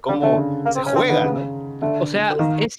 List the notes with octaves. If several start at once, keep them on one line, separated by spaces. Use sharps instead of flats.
D3 G3
D3 A3
C#3
A#3
C4
C#4
D3 C4
D#3 B3
C#3
D3 A3
D#3 A#3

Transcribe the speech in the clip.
cómo se juega, ¿no? O sea, es